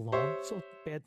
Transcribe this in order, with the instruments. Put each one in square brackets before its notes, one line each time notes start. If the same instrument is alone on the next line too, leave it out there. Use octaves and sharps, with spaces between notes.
[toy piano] G4 [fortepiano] C5 C#5 E5